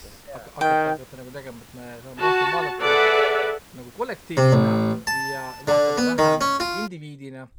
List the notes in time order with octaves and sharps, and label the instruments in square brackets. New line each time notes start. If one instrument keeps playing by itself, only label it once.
[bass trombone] D#3 [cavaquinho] G5
[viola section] F#4 A5
G#4 A4 B4 D5 E5 F#5
[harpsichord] C3
A1
A5
D3
B3
D#3
C#4
F4